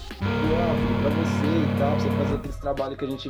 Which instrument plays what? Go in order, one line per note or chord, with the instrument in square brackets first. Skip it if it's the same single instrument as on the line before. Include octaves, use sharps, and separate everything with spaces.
[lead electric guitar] G2 A#3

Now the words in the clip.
Tipo, ó, filho, pra você e tal, pra você fazer aqueles trabalhos que a gente